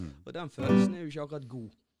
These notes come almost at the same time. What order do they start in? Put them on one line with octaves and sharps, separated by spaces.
C#4 A#2 B3 G3